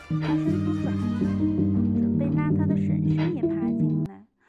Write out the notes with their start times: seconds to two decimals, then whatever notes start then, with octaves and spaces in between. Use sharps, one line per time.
0.10 D#3
0.28 D#4
0.47 G2
0.66 D#4
0.83 G2
1.02 A#3
1.21 G2
1.40 D#4
1.58 G2
1.76 A#3
1.95 A#3
2.14 D#3
2.32 D#3
2.50 G2
2.69 G2
2.88 D#3
3.05 D#3
3.25 D#3
3.43 E4
3.62 A#3
3.80 D#3